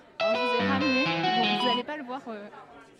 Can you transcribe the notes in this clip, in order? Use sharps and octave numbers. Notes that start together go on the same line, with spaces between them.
E5
B4
G2
C5
E3
F#4
G#3
B5